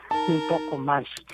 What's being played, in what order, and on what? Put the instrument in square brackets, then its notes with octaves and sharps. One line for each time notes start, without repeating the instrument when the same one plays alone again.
[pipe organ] D#4 [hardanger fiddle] A#4 [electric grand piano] A5